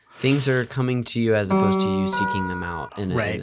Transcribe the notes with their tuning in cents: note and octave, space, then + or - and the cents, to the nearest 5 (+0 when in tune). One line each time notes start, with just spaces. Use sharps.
G3 -45
B4 -40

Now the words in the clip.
Things are coming to you as opposed to you seeking them out in a, in